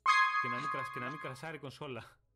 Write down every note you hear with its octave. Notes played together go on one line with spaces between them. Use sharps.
C6 C#6 D#6 G#6 C7